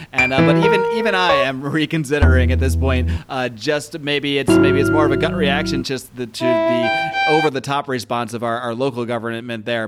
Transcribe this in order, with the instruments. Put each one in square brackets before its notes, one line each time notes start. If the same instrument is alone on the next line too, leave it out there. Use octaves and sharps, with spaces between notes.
[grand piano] D7
E3
A#4
C#5
[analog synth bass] E2
[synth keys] G#1 F#3 E4 F6
[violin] E4
G5
G5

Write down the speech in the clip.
And uh, but even even I am reconsidering at this point. Uh, just maybe it's maybe it's more of a gut reaction just the, to the over the top response of our, our local government there.